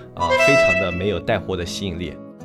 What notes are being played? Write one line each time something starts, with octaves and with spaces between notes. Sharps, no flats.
B5
C5
E5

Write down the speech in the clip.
啊，非常的没有带货的吸引力，